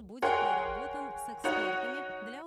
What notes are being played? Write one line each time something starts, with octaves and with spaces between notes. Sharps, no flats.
G#4 A#4 C#5 F#5 G5 C6
D#4 F#4 C#5 F#5